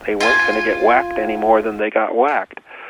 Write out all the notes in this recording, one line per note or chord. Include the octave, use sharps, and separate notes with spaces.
F4 G#5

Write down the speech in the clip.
they weren't going to get whacked any more than they got whacked.